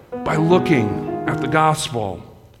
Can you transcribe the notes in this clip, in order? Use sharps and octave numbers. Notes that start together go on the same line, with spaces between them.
B3
G#3
B2
G#3
D#3
F4
D#3